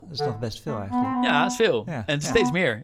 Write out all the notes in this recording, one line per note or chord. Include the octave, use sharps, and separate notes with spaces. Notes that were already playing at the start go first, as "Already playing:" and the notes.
D3
A3
B3
C4
B3
C4
B3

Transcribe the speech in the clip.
Dat is nog best veel eigenlijk. Ja, dat is veel. Ja, en ja. steeds meer.